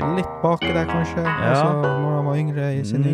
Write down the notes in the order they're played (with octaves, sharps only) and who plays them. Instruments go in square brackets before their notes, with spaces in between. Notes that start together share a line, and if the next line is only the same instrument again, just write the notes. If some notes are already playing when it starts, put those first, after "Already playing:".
[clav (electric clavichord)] D#2 C3 [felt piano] A#5
[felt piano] E2 C#5 C7 [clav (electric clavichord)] F#5 G5
[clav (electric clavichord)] G#2 C#4
[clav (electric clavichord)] F#3 G#3 F#4 [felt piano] B5
[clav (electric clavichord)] A2 [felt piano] G4 B4 F#6